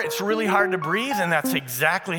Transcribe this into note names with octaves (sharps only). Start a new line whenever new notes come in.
A#4
D#4
F#4
F#4
C#6
G#5
F#6
C4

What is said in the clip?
it's really hard to breathe. And that's exactly